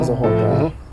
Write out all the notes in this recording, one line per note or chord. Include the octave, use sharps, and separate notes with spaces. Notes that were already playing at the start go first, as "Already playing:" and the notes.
Already playing: C3
A2 F3 A4